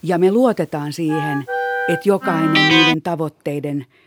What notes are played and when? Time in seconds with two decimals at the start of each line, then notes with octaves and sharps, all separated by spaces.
1.10 G4 G#5
1.48 B4 G5
2.22 G3 C4
2.56 G4
2.71 F3 B3 F#4 C5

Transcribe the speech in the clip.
ja me luotetaan siihen, että jokainen niiden tavoitteiden